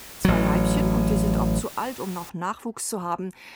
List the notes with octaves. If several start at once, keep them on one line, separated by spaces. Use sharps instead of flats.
A1 F#3